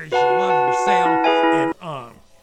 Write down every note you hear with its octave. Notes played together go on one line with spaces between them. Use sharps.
F#4 B4 F#5 A5
F#4
B4 F#5 A5
F#4
B4 F#5 A5
E4
G#4 B4 E5 G#5
E4